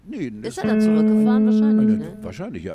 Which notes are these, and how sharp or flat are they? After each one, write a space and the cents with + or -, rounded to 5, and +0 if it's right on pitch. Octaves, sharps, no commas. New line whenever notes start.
A3 -35